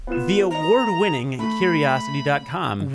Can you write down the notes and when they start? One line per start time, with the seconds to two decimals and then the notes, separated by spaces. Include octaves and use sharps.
0.07 B3 F4 E7
0.51 C5 D#5 A#5
1.39 A3 B5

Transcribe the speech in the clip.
the award winning Curiosity.com.